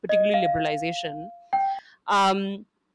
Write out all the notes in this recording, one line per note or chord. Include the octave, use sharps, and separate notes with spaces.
D#5
F5
G5